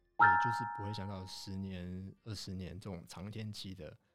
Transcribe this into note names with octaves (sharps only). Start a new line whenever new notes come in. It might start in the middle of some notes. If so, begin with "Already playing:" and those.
G#5 A#5 E6 F6 G6 A6